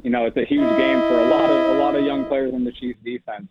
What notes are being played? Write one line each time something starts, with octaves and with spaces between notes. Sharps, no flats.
E4 D#5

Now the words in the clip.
You know, it's a huge game for a lot of a lot of young players in the Chiefs defense.